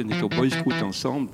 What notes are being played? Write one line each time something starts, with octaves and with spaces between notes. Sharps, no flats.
F3
E3
E3
E3